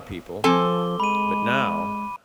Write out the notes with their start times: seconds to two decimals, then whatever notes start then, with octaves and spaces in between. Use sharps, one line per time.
0.44 F3 C4 A4 G#5 D6 G7
1.00 G#3 B5 D#7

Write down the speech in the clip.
people, but now